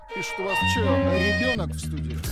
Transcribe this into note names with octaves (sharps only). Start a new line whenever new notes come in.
A#4
A#5
C4 C#4
D#5